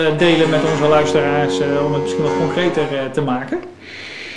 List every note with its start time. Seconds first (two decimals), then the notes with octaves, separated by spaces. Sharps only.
0.19 D#3
0.42 C#3
0.65 G#2
0.72 F#2
0.81 E2
0.89 F#2
2.25 F#2
2.48 C#3
2.72 D#3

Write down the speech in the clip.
delen met onze luisteraars om het misschien wat concreter te maken?